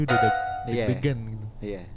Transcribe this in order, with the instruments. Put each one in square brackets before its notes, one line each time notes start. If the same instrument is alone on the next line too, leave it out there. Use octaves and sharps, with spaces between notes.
[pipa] B4 D#5 F5 F#5